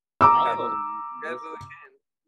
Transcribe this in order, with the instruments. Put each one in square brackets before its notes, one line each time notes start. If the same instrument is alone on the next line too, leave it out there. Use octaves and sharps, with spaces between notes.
[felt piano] A#5 D6 E6